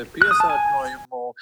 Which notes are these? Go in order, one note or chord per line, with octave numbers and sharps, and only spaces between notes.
F#6
D#6
A5
G#5